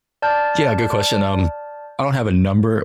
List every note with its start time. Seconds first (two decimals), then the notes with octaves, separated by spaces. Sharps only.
0.22 D5 A5 F6 G6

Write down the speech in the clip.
Yeah, good question. Um, I don't have a number.